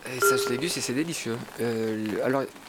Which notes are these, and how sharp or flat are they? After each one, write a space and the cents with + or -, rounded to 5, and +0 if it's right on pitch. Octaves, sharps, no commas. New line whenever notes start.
G4 +45